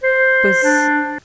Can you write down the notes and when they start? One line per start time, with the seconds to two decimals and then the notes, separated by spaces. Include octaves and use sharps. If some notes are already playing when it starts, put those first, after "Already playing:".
0.03 C5
0.64 D4